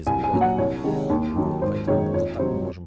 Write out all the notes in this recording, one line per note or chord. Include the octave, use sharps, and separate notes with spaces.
C2 G#5
G#5
A#2 F#3
F#5
C2 C#5
C3 D#3 G#3
D#2
D#3 F#3
G#1 C5
F#2 D#3 G#3 C#5
F2 C#5
C3 F#3 C5